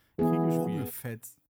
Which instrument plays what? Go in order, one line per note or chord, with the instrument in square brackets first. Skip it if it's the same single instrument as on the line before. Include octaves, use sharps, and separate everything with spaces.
[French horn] E3 [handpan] B3 G#4